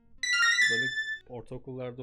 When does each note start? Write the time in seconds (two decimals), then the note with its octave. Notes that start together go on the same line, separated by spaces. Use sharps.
0.23 B6
0.33 F6
0.42 A#6
0.52 B6
0.62 A6